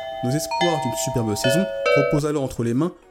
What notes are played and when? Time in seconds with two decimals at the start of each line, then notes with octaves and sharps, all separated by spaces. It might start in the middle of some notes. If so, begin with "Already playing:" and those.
Already playing: E5 G5
0.51 A#5
0.61 E5 G5
1.44 C#5 E5
1.86 B4 D5